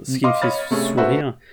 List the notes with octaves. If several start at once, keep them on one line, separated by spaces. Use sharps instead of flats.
D#5 F5 C6 D6
C#5 D#5 B5 F6 A6
C3 A3 C#4 G#4
F#4 A4 B4 C5 E5 F#5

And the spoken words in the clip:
Ce hmm. qui me fait sourire,